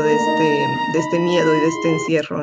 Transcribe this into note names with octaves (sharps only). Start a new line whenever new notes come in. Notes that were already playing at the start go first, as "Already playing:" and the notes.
Already playing: A3 A#5
A#3
D4
D#4
D#4 B5
D4
D4
D#4
E4
D#4
F4
C6
G#4
G4
G#4